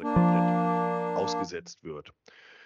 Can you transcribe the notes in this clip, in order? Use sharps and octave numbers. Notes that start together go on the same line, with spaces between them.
A#3 D4
F3